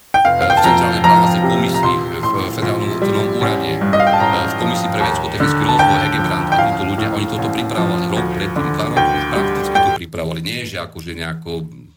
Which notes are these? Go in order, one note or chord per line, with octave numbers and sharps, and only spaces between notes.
G5
F1 F5
F5
G5
A5
F2 A#5
F3 A#5
C3
A#5
A#1 C6
A2 C6
A#1
G3
A1
G2
D#5
F5
G5
A5
A1 A#5
F3
D#2
D3
A5
D#2 G5
F3
G5
A1 F5
A2
A1
F3
D2
D3
D2 G5
G3
G5